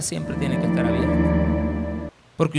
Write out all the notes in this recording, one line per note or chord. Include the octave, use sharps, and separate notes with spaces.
D#2 F3 A3 D4 E4 D5